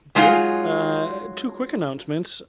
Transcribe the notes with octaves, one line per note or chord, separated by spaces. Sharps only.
F#3 G#3 D#4 F4 G#4